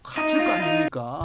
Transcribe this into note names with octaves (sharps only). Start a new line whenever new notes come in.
D#4
F4
D#4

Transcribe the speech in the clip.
가질 거 아닙니까?